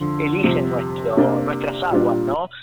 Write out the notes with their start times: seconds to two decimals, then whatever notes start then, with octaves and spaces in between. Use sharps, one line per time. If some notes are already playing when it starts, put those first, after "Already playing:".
Already playing: F2 D3 F3 C6
0.44 F2 C3 G3
1.17 C3 A#3 D4
1.91 A#2 G3 D4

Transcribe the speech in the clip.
eligen nuestro, nuestras aguas, ¿no?